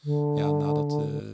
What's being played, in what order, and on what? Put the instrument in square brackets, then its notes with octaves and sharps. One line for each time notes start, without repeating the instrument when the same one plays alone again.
[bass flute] D3